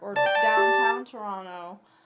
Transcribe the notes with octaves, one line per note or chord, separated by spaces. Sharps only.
D5 A5
G5
A5
G4